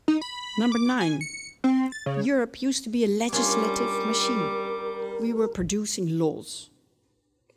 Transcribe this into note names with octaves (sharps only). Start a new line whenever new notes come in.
D#4
B5
D6
G#5
C#7
C4
A6
C#3
G3 C#4 D4 F4 A#4 D6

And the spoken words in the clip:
Number nine, Europe used to be a legislative machine. We were producing laws.